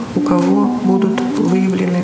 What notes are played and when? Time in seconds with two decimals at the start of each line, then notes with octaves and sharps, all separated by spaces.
0.15 D4
0.40 C#4
0.64 B3
0.81 B3
0.98 A3
1.14 B3
1.31 D4
1.48 B3